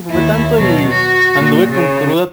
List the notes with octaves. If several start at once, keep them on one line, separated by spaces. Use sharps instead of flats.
D#2 E4
B2 F#3
F#4
A#2
C#3